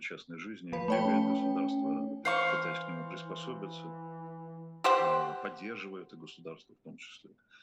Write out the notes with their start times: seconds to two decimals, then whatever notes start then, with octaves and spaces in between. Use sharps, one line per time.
0.72 F3 B4
0.88 A3 C#5 G5 B5
1.05 C#4
2.25 E3 C5 F5 C#6
4.84 G4 C5 F#5